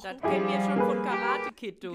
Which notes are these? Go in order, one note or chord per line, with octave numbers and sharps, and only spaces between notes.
F3 G3 E4 G4 G#4
A#3 G#4 B4
G4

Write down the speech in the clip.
Das kennen wir schon von Karate Kid, Du du.